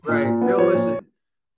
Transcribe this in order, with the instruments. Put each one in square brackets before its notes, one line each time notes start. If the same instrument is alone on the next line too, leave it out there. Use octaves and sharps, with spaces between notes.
[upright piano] A#2
A#2
B3
[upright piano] F3 [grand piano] C#5
[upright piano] A#2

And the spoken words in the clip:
right. Yo, listen.